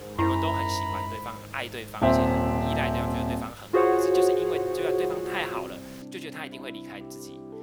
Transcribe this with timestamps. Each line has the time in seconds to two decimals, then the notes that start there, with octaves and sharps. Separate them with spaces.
0.19 F#2 E4 A#5 B5
2.02 D#1 C4 E5
3.73 F4 F#4 G#4 C5 C#5 F#5